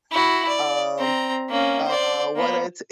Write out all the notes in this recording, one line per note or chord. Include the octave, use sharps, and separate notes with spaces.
E4 F#4
D5
C4 A#5
A#3 C#4
C5 D5
A#3 B3